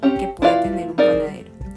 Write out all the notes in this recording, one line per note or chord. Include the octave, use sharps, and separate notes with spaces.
C4 C#4 G4
E4 F4 B4 D5 F5
D#4 G#4 A#4 D5